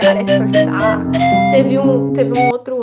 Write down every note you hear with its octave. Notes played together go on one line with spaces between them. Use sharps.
G3 D5
C3 D5
D#3 D#5
F2 E5
C3
E5
F5
G3
C#3
C#3
C#3
C#3 F#5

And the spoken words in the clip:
aparece para ajudar. Teve um, teve um outro